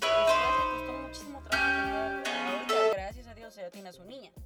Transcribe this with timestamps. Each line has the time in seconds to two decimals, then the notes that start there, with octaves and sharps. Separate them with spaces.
0.02 E4 G#4 B4 C#5
0.27 D#4 C5 B5
1.52 C#4 G4 F6 G6
2.25 B3 C#4 D#4 G#4
2.69 A4 E5